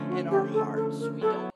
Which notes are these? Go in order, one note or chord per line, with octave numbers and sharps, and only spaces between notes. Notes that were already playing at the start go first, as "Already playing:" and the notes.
Already playing: D3 F3 A3 C#4
F#4
G4
A4
A4
A#4
F#3 B3 E4 A4